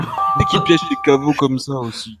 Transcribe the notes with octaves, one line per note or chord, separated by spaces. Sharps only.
G5 D6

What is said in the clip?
Dès qu'ils piègent les caveaux comme ça aussi.